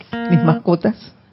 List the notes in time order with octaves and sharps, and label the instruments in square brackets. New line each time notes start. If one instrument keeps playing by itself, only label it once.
[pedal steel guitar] A#3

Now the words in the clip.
mis mascotas,